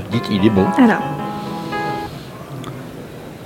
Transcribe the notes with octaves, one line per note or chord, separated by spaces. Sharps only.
G2 F4
G3
C4
C#4
G2 E4
C#4
G3
C4
G#3 C4
E3
G2 G#4